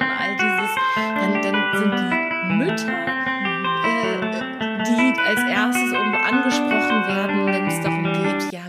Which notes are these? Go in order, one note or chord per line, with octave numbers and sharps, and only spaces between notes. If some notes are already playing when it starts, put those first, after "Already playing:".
C4
C4
F#4
A4
C5
A3
D4
G4
B4
G3
B3
E4
E4
E3
A3
C4
C4
C4
G4
C5
E4
F#3
A3
C4
A3
A3
E4
B4
B3
B3
F#4
C5
A4
B3
D4
F#4
C5
G3
D4
G4
E3
E3
G3
D4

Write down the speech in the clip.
und all dieses, dann, dann sind die Mütter, mhm. äh, die als erstes irgendwo angesprochen werden, wenn es darum geht, ja,